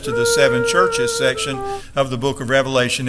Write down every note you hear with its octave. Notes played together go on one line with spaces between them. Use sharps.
A4
A#4
A4
G4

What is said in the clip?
to the seven churches section of the book of Revelation.